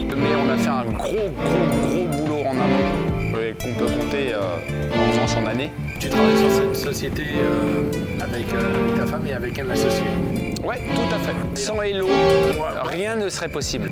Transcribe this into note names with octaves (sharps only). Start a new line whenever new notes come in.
A#2 G3 A#3 E4
C#3 E3 A#3 D4
C#3 E3 G3 D4 F4
A#2 A3 D4
A#2 A3 D4 F4
E3 A3 C#4 E4 G4
F3 A3 D4
A#2 G3 A#3
F3 A3 C#4 G4
F3 C#4 E4
E3 A#3 C#4 G4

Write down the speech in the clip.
mais on a fait un gros, gros, gros boulot en amont euh, qu'on peut compter euh, en revanche en année. Tu travailles sur cette société euh, avec, euh, avec ta femme et avec un associé. Ouais, tout à fait. Sans Hello, rien ne serait possible.